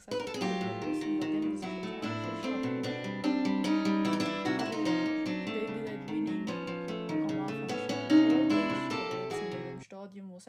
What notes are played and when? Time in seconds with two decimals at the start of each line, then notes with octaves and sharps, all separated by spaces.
0.11 B4
0.20 A#4
0.27 A4
0.34 G#4
0.41 F#3 F4 G4
0.61 A2
0.82 D#3
1.01 D#3
1.21 D#3
1.42 G2
1.62 F#3 E4 F#4
1.83 A3
2.02 A2 D4 E4
2.24 F3
2.43 A3 C4 D4
2.63 B2
2.83 B2 C4 D4
3.04 G3
3.24 G3 C4 D4
3.45 G3
3.64 G3 C#4 D#4
3.85 G3
4.05 E3 E4
4.13 D#4
4.20 D4 E4
4.26 G3
4.45 C3 E4 F#4
4.59 E4 F#4
4.66 C3
4.72 D#4 F4
4.85 F3 C#4 D#4
5.06 A#3
5.26 F#3 C4 D4
5.47 A3
5.67 C#3
5.87 C#3
6.08 D#3
6.27 F#3
6.47 F3 B3 C#4
6.67 F3
6.88 A3
7.09 D#3
7.29 C#3
7.48 A3
7.68 A2 B3 C#4
7.89 A2 B3 C#4
8.10 C3 C#4 D#4
8.30 E2
8.50 G#3 D4 E4
8.70 C3
8.90 A#3 G4 A4
9.11 C3
9.30 E3 F#4 G#4
9.51 C3